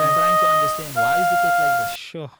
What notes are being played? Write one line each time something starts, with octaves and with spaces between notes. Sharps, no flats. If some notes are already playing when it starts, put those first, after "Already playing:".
Already playing: D#5
F5